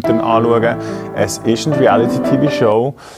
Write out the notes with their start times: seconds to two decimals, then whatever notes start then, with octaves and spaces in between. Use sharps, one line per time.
0.04 A1 E4
0.32 A2
0.60 A1
0.88 G3
1.16 A1
1.44 A2
1.72 A1 D4
1.91 B3
2.00 G3
2.09 C4
2.24 E4
2.27 G3 D4
2.46 D4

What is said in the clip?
dann anschauen. Es ist eine Reality-TV-Show